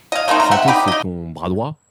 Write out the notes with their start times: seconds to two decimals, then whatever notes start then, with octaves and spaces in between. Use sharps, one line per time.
0.12 D#5 F5
0.28 A3 A#3 C4 D#4
0.40 A#5
0.51 C4 E5 F#5
0.68 D#4 G4 B4
0.88 D#4 D#5